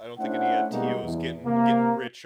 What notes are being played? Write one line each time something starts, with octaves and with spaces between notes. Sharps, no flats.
A3 C#4 D4 E4 C5 F#5
B2 G3 G#3 A#3 D#4 F#4
E2
C3 A#3